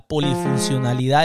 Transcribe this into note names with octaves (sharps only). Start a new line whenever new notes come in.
F3
G#3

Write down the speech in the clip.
polifuncionalidad